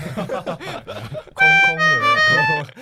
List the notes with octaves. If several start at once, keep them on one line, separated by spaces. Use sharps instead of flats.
G5
D#5
D5
D#5
A5